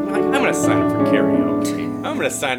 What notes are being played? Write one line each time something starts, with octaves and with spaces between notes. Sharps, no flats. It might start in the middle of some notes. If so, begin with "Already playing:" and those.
Already playing: E3 G#3 D4
A3
F#4
A3
D4
E3
A2 D4
A2 D4
G#3 C#4
A2 D4
B3 D4
B3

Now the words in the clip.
I'm like, I'm gonna sign up for karaoke. I'm gonna sign.